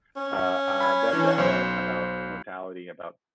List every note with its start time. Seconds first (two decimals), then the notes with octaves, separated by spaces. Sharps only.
0.16 C#4
0.80 B5 G#6
1.13 E3 D4
1.38 B1 C5